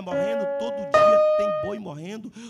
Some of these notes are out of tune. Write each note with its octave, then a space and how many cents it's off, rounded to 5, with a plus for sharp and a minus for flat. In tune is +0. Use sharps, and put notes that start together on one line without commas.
C#4 +20
D#5 -25